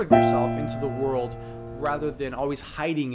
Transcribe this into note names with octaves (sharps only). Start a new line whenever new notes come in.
A#2 F4 E5 G5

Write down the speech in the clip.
of yourself into the world rather than always hiding